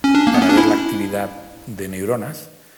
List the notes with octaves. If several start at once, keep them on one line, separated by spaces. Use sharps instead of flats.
C#4
D4
A#3
B3
C#4
D4
E4